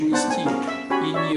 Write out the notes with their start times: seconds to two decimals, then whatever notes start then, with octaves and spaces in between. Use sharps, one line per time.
0.12 B3 D4 C5 F#5 A5
0.28 C4 G#5
0.46 B3 C#4 G#4 A#4 F5
0.68 E5
0.90 C#4 F#4 G4 C#5 G#5 B5
1.14 C#5 D5 E5